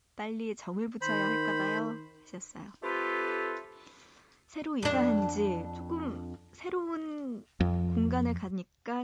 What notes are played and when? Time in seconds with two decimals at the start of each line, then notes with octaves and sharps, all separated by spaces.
1.01 D#3 C5 B5
2.83 A3 C4 F4 G4 A4 B4
4.82 F2 D4
7.60 F2